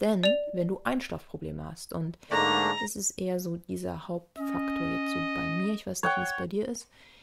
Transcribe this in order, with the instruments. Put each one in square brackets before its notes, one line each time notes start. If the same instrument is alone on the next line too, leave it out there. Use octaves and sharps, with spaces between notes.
[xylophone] D5 F7
[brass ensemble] G#2 D3 [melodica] A3 A#3 D4 [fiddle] A#5
[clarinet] C#4 [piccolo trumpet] D#5
[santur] C#5 F#5 G5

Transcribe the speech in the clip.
Denn wenn du Einschlafprobleme hast, und das ist eher so dieser Hauptfaktor jetzt so bei mir, ich weiß nicht, wie es bei dir ist,